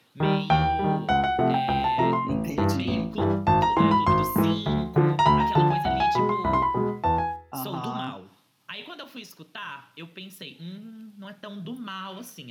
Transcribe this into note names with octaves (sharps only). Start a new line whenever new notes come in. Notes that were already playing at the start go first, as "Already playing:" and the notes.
D#3 G3
D#2 G5
D#3 G3
C#2 F#5
F#5
C3 F3 A3 F#5
G5
C#2 G5
A5
C3 F3 A3 A#5
C6
A1
G2 E3 G3
A1
G2 E3 G3
G#1 A5
A#5
G#2 E3 C6
B5
G#1 C6
G#2 E3
D2
D3 F3
A#5
D2 B5
A#5
D3 F3 A5
G#5
C2 F#5
G#5
B2 G#3 B5
C6
C2 B5
C6
B5
B2 G#3
E2 A5
G#5